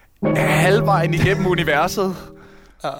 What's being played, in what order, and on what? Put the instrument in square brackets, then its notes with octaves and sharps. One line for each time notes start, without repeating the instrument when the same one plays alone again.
[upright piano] D#1 C2 D#3 C#5 C#7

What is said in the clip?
halvvejen igennem universet. Ja.